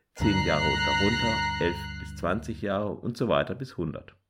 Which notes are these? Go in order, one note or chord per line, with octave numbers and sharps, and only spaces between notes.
D2 G2 D3 A#5 F#6 C7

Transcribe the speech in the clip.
10 Jahre und darunter, 11 bis 20 Jahre und so weiter bis 100.